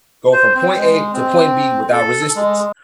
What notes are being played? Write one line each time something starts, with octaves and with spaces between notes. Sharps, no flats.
C5
C4
G#3
C4
A4
G#3